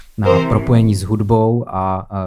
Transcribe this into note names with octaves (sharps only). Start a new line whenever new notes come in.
C3 E3 A#4 C5